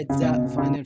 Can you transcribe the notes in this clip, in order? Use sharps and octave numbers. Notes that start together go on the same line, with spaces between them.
C#3
B2
B2
B2
C#3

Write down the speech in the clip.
أجزاء Final